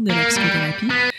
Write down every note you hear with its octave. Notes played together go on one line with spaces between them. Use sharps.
A#3
G3
B3